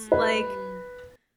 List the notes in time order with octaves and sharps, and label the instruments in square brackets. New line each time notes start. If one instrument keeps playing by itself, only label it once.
[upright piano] B4